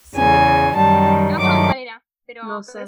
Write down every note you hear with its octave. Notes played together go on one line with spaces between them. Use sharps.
E2 C#3 E3 G#5
F#2 D#3 G3 A5
G2 D#3 F#3 A3 D6